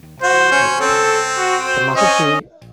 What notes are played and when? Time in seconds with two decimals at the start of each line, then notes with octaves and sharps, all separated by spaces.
0.22 F#4 C5
0.51 C#4
0.80 C4 A4
1.38 F#4
1.68 C5
1.97 C#4 D#5